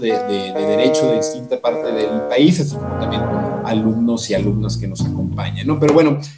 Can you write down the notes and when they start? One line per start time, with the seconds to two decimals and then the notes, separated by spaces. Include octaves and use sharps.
0.10 B3
0.55 D#3
1.66 D#3
1.82 D2
2.70 F2 A#2 C#3 G#3
4.36 A#1 A#2 E3
4.99 F#2 B2 D3 F3
5.32 G#1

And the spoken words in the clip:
de, derecho de distinta parte del país, así como también alumnos y alumnas que nos acompañan, ¿no? Pero bueno,